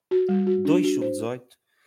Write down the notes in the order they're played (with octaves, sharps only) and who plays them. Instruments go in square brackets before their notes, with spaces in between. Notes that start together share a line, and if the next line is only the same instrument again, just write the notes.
[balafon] F#4
G3
F#4
D4
F#4
C5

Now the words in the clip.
2 sub-18,